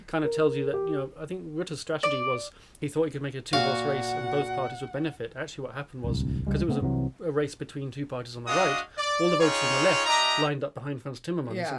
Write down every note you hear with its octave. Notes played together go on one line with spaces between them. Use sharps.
A#4
G4
D5
A#2 F#4 F5 F#5
D1 C2
C#2 G3 G#3
C#3 A3 B3 C4
C2 C3 E3 F#3
G#3 D4 F#4 D#5 F5 D#6
D5
D#4 F4 G4 G#4 C#5
D4 G4 D#5 E5 A#5